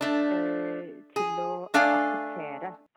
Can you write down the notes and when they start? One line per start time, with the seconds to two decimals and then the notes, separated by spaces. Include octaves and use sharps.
0.01 A3 D4
1.16 G#4
1.74 A3 D4 D5 F5 G#5